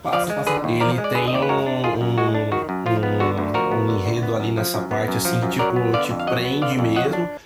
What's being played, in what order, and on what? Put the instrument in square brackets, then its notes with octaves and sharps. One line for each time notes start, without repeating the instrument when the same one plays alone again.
[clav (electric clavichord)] F3 D5 F5
G#3
D3 G#4 B4
D#2
F3 A#4 D5
G#3
D5
D3 G#4 B4
D#5
D#2 D5
B4
G#3 F#4 A#4
D4
D#3 F4 G#4
F#2
G#3 F#4
D4
D#3 F#4
F#2
F3 F4
B3
D3 F#4
D2
F3 F#4 A#4
B3
D3
D2
B3
F#2
F3
F#2
B3
F#2
F3
F#2
F#3 A#4 D5
B3
D3 D5 F5
F2
F5
F#3 D#5 F#5
B3
D3 D5 F5
F2
F#3 D#5 F#5
D4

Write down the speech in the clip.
Passa, passa rápido. Ele tem um, um, um, um enredo ali nessa parte, assim, que tipo, te prende mesmo,